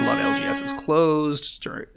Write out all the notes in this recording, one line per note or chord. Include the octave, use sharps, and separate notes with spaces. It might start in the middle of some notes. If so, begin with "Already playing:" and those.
Already playing: C#4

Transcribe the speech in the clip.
A lot of LGS is closed